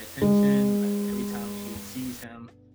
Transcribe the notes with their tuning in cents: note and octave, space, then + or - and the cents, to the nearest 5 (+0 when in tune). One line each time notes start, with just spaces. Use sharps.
G#3 -30